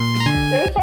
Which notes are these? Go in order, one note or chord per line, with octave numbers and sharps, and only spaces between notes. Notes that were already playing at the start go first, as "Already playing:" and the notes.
Already playing: A#2 C6
A#5
D3 G#5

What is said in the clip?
Ele tá